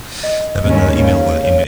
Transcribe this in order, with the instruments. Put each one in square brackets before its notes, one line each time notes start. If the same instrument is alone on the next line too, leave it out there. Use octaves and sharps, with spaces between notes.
[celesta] D#5
[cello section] D#2 C#3 G#3 C#4 [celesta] D#5
[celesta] C#5 F5
C#5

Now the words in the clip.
We hebben een e-mail,